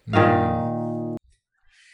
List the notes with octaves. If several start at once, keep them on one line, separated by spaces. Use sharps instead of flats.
A#2 D#3 D#4 F5